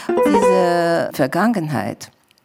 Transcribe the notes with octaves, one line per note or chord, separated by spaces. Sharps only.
F4
B4
D4
A#4
B4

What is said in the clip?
diese Vergangenheit,